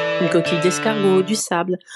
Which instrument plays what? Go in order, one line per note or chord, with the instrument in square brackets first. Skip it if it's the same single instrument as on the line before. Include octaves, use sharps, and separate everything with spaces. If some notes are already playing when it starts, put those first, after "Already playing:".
Already playing: [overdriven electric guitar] E3 [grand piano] A4 D5
[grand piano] C5 E5
[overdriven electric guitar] D3 [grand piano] A4 D5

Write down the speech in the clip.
une coquille d'escargot, du sable,